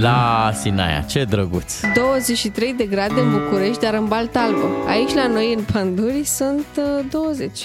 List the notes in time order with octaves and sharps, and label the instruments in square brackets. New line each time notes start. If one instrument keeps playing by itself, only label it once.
[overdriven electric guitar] C#2
[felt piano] B6
[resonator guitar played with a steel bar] D3
[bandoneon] E3 C#5 [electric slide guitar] C#4 E4 G4 [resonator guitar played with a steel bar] D4